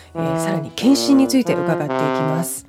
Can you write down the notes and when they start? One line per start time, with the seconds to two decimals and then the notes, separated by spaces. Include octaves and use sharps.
0.15 E3
0.81 A#2
1.46 F3
1.87 C3